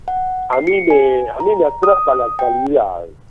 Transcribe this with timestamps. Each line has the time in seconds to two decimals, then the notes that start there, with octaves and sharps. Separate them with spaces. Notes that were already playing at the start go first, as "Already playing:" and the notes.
0.08 F#5
0.53 C7
0.67 C#7
0.90 G#5
1.40 A#5
1.83 D#6
2.39 G5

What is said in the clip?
A mí me, a mí me atrapa la calidad,